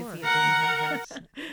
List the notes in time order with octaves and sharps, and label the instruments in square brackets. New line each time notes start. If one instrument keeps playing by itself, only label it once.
[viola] A#4 F#5